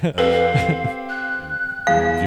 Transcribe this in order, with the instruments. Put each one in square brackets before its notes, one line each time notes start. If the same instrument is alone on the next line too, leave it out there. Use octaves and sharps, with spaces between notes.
[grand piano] C4 G4 [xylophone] A4 B4 [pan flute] F5
[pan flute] F#6
[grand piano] E2 G#4 [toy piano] F5